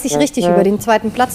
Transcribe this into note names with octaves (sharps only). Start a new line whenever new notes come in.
D3
F3